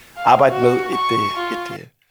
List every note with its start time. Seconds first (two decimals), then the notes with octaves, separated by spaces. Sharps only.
0.17 F5
0.50 F#4
0.95 C#6
1.37 F4